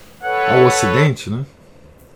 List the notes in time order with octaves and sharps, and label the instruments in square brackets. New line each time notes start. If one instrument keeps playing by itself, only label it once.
[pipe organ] A4 B4 C#5 [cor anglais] F#5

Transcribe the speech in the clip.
ao Ocidente né,